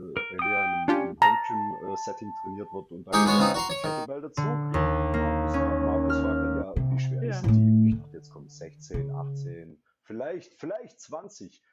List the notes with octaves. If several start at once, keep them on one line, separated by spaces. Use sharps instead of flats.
A#4
G5 D#6
C#4 D4 F4 G4
A5 A#5
G#2 D#4 G4 G#4 G5 C#6
G#3 B3 F#4 C#5 G#5
C#3 B3 C4 D#4
F#4 A#5 C6
C#5
D#3
D3
D#2
A#3
C#4
F6
C3
A2 A3
D3
C#3